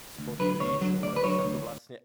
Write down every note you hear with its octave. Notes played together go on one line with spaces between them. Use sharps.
D2
D3 F#3 B4
D2 C#5
D3 F#3
D2 D5
B4
D3 F#3 C#5
D2